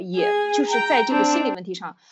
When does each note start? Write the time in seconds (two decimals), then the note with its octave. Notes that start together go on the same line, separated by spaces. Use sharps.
0.16 G#4 G#5
0.68 G5 A#5
1.09 C4 D4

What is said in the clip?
也就是在这个心理问题上，